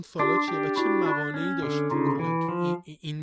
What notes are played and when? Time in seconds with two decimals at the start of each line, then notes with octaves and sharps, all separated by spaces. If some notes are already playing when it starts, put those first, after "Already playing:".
0.19 D4 F4 G4
0.48 G4
0.77 D4 E4 F#4
1.06 D4
1.34 C#4
1.62 D3
1.90 C#3 D#4 F4
2.19 E3
2.48 F3